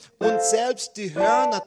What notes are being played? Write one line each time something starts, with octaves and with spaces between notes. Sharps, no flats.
A4 C5 F5
B4 D5 A5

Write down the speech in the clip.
und selbst die Hörner